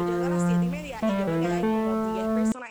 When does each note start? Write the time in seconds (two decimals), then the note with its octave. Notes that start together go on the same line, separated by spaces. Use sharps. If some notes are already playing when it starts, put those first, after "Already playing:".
Already playing: F3
1.02 A3
1.09 G3
1.27 E3
1.44 F3
1.63 A3